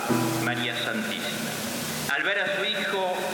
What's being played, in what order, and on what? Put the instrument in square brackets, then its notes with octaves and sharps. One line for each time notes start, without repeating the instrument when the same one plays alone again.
[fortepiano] B2 E3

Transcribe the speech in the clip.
María Santísima. Al ver a su hijo